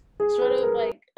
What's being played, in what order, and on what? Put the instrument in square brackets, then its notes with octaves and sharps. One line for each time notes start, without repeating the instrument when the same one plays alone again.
[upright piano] G#4
B4
A#4